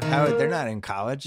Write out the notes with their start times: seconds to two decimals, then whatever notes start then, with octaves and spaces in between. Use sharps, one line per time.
0.02 D#3
0.26 A#3